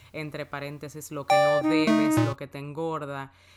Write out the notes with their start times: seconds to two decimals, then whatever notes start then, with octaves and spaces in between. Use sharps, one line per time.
1.30 D5 G5
1.63 D#4
1.87 A3 D#4
2.17 A#2